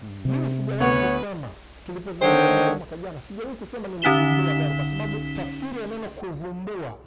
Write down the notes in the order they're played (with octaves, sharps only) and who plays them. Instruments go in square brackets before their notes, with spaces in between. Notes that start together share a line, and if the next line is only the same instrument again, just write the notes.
[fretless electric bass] C3
[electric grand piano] D2 B3 F#5 [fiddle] B4 [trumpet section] C#5
[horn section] D3 D#3 C5 C#5 D#5 G5
[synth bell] D3 C#4 D#4 B6 E7 G7